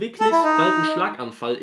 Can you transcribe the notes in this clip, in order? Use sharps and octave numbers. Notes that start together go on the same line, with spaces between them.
A4
E4
D#4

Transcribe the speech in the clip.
wirklich bald einen Schlaganfall.